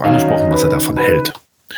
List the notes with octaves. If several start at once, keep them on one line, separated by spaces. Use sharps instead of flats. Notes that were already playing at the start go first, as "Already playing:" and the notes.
D#3 F#3 C#4 F5
D#5
B4
B4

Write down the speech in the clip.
angesprochen, was er davon hält.